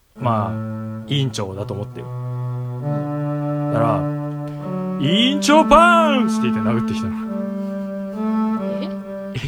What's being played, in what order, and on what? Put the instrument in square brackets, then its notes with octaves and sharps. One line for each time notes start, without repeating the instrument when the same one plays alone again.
[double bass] A2
A2
B2
B2
D3
F#3
G3
A3
G3
A3
G3
G3